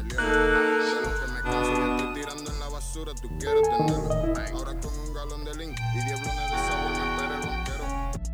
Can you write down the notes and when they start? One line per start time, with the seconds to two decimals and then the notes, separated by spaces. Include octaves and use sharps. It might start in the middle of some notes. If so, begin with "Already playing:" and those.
0.18 A#3 D#4 A4 F#6
1.45 B2 D4 D#6
3.30 D#2
3.47 A4
3.63 G#5
3.80 D#3
3.96 A2
4.10 D#5
4.24 E4
5.70 A#2 G#3 G5
6.53 E2 F#4
7.82 D2 C#4